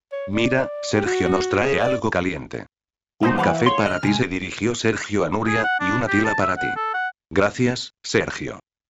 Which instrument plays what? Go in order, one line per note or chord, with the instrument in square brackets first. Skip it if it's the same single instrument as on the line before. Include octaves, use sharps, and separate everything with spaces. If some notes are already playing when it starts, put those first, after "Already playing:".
[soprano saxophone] C#5
D5
G4
F#4
G#4
D5
[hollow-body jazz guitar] G#2 C5 [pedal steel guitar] G3 A#3 B3 [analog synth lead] D#4
[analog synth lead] E3 [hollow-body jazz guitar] C5 F5 F#5
[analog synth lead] C#5 [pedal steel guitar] C6
[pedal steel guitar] D3 D#5 F#6 [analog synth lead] F6
[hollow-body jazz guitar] C3 G#3 [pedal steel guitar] G#5
[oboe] G#4
F#5
D4
G4
A5
E5
F#5
A4
F#5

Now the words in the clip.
Mira, Sergio nos trae algo caliente. Un café para ti se dirigió Sergio a Nuria, y una tila para ti. Gracias, Sergio.